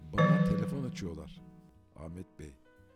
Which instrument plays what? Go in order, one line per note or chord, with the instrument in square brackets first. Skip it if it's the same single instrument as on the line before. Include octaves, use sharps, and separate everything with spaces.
[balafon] D#3 E3 F#3 B4